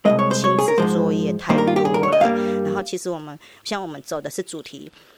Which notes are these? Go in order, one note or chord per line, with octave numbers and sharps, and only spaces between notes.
C2 A#2 G#3 D#5
C#5
C5
C#5
G#4
A#4
G#2 F3 G#3 C5
G2 D#3 G3 A#3 C5
A#4
F4
G4
G#4
A#4
C#5
D#5
G2 G3 A#3 F5